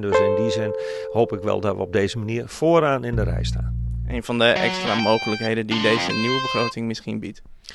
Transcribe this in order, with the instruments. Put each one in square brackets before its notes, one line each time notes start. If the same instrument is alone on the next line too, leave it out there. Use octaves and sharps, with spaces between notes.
[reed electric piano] A4 C5
[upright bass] A#1
[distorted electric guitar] F#3
D3
G5
D4 C6
F2
C5